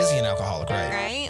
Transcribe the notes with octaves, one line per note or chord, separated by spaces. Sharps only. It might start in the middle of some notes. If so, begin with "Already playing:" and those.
Already playing: A3 D5
A#2 G3 A#3